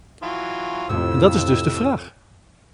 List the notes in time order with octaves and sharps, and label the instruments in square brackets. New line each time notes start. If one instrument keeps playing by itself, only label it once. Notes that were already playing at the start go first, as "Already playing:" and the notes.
[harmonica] E3 F#3 F4
[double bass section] F2 [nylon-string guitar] A2 C3 [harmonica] E6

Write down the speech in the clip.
En dat is dus de vraag.